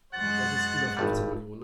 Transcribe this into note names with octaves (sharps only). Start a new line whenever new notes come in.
F#2 G#3 F#4 C5 F#5 A6
G#1 G2 G3